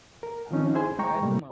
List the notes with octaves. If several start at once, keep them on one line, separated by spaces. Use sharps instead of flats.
A#4
D#3 F3 C4 C#4 D#4
E4 G#4 C5 G#5 C6
G#3 G#4 G5 A#5 C#6
A2 C3 G3 A3 A#3